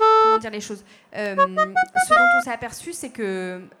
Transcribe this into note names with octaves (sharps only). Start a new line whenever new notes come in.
A4
C#5
D#5
F#5
F#5
D#5
F5